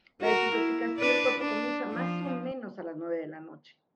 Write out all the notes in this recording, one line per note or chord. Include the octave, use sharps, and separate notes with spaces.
F#4 A#4
E4
D4 B4 D5
D4
F3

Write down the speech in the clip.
la desintoxicación del cuerpo comienza más o menos a las 9 de la noche,